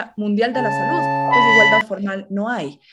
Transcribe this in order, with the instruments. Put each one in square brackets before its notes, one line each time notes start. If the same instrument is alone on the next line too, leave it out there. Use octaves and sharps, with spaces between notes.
[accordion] C#3 A5
[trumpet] B5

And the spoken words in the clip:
Mundial de la Salud, pues igualdad formal no hay.